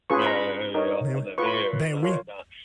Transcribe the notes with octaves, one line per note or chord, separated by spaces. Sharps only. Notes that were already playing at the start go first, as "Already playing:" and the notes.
C#4 F4 G#4 B4 C#6
B5
A#5
B5
D#4 A#4 C#5
F4 B4 C#6
B5
C#6
F4 A#4 C#5